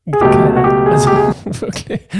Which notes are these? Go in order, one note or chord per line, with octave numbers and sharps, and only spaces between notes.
G#4
C#2 B2 F#3 A3 G4
F#4
G4
G#4
G4
G#4